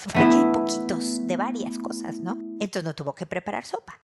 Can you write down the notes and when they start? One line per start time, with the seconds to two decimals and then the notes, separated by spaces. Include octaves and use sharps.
0.14 A3 B3 E4